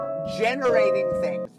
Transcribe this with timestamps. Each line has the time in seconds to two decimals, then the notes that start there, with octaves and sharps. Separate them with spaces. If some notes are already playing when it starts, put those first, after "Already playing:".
Already playing: C#3 C#5 E5
0.26 F#3 A3
0.69 C#3 C5 D#5
1.12 F#3 A3